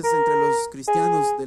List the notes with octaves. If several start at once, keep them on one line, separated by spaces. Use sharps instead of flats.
A#4
G#4